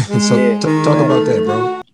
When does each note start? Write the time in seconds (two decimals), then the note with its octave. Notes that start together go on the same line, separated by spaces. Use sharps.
0.09 G#3
0.65 D#3
1.08 A3
1.47 F#4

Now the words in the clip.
so yeah, t- talk facts. about that, bro.